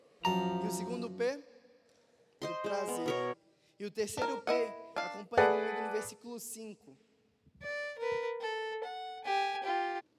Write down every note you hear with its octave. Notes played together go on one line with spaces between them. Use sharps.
F#2 F3 A5 A#5
C5 D#5 C6
G#3 C5
B3 A#4
B2 A#4 C#5
D4 A#4
E4 D#5 F#5
D4 F5
A3 G#4 B4 D5 F#5 A5
D5
A#4 B4
A4
F#5
G4 G#5
F4 G4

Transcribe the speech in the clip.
E o segundo P? Do prazer. E o terceiro P, acompanhe comigo no versículo 5.